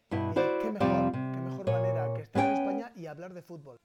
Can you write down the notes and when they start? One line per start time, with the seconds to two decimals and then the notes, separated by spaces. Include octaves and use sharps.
0.11 G2 B2 E4
0.36 E4 F#4 C5 D5
0.80 F2 C3 F3 G3 C4 D5
1.14 C3
1.67 A#2 C#5
2.35 B3 C#4 A#4 G5 G#5